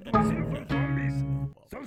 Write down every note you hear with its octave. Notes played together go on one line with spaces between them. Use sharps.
D#1 A1 D#2 A3 G#4
C2 C#3 C#4